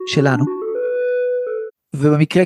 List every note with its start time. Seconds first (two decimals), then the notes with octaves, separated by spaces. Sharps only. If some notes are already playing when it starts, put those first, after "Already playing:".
Already playing: F#4
0.34 D4
0.47 F#4
0.62 A4
0.75 B4
1.47 A4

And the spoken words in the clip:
שלנו, ובמקרה